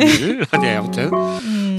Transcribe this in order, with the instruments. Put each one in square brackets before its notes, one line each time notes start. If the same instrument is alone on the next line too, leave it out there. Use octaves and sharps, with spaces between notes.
[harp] F#3 C4 [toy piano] G#4 G#5
[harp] F#2
[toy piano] F#4 E5 C#6